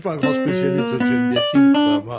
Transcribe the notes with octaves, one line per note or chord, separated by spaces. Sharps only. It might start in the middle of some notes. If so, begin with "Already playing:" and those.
C4
F#3
A#3
B3
D5
C#4
D4